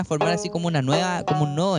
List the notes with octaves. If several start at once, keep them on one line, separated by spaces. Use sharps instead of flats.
G#3
G3
F#3